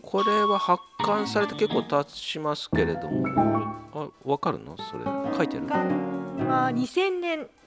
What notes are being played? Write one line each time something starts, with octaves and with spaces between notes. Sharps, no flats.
C#6
D#2 G#4 A#5
C4 C#4 F#4
A2
D4 F#4 D5 A5
D3
E3 F#3 A#3 B3 D#4 G#4
E2 A6
F5
G#2 C3 F#3
E6 C#7
D2 A2 G#3 G5
C#6
A4
C#4
A#3 B3 D#4
F#3 C4 A#4 D#5
D3 A#3 C#4
B2 D#3 E5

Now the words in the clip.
これは発刊されて結構経ちますけれども、はい、あ、わかるの？それ。書いてる？発？刊は2000年